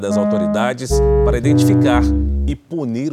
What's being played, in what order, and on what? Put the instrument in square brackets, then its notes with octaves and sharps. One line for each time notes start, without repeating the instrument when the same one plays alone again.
[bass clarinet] G#3
[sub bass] B1 [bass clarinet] C#3
[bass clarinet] G2 [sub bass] B2
[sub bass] C#2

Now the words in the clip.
das autoridades para identificar e punir